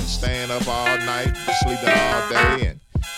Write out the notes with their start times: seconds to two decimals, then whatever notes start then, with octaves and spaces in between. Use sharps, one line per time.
0.86 F4
1.47 C5 F#5 G5
1.87 D#4 G4 G#4 E5
2.12 G#3
2.35 G#3 A3 F#4 F5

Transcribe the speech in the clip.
staying up all night, sleeping all day, and